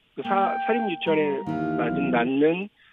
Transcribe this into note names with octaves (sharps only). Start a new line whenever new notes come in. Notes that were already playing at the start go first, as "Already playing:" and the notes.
A#3 G5
G3 A#5
D#2 D#3 E3 F5
B1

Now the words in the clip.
그 사, 사립 유치원에 낮은 낳는